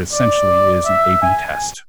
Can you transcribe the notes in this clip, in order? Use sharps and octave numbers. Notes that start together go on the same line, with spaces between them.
D5
E5
G#5